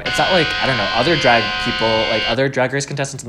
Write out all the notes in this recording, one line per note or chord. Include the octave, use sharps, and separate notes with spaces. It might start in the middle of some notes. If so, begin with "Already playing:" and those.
C5 F#5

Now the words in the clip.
It's not like I don't know, other drag people like other drag race contestants in